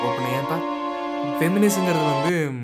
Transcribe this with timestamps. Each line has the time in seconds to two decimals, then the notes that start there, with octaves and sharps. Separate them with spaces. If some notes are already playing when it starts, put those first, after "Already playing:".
Already playing: C#4 F4 A#4 C#5
0.41 D4 F4 C#5
1.65 C#4 F4 A4 E5 A5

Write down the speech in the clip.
ஓப்பன் ஏன்ப்பா ஃபெமினிஸ்ங்கிறது வந்து